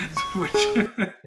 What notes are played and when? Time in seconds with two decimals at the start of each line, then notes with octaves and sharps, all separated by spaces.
0.17 C#6
0.54 G#4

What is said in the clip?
which